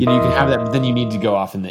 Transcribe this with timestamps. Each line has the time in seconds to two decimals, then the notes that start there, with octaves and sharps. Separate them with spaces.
0.07 E4 A#4 D#5 E5 C6 D#6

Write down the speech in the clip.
you know you can have that but then you need to go off in the